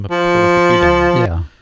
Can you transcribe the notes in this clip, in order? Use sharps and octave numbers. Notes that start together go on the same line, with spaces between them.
F3